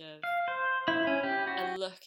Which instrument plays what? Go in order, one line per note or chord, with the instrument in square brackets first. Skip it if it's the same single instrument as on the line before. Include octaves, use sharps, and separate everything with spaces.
[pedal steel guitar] F5
C5
E4
C#4
G4
F#4